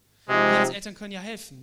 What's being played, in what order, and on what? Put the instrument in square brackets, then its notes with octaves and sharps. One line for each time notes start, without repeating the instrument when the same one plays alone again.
[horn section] C3 F3 C4 D#4 G4 [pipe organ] G#3